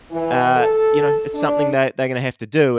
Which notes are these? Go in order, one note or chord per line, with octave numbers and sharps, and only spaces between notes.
E3
A4
D4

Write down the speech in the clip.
uh, you know, it's something that they're going to have to do.